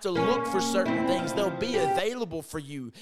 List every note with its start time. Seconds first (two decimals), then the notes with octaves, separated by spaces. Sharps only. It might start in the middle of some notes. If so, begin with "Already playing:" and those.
0.15 A#3 C#4
0.86 C4 E4
1.19 F3
1.74 G4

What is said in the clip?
to look for certain things. They'll be available for you.